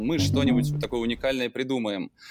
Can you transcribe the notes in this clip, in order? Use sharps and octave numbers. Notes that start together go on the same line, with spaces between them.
G2 D3 C#4
C4
D3 B3